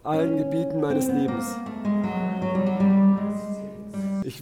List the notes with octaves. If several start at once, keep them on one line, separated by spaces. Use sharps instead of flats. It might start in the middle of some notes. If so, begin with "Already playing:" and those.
C#4
C4
B3
A#3
A3
G#3
F#3
F#3
G3
F#3
G3
G#3
G3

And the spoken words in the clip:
allen Gebieten meines Lebens. Ich